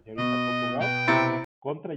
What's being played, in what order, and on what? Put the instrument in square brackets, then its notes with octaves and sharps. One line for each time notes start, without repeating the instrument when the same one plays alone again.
[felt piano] B2 [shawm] D#5
[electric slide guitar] B2 B3 [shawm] G5
[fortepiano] C3 C4 E4 [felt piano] A#5 A6 C#7